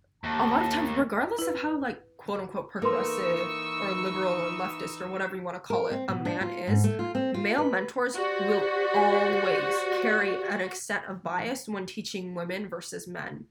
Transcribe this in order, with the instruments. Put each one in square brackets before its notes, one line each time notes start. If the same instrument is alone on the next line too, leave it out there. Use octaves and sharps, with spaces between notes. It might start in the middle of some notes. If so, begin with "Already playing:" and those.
[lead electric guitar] D#2 [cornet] A5
[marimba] E4 B4
[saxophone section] E3 D#4 [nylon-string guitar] A#3 [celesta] A4 B4 C6 [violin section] C#6 E6
[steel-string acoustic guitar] A#4
C4
B2
D4
F4
G#2
A3
F4
C4
F4
B4
[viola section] F#4 [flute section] G4 C5 D5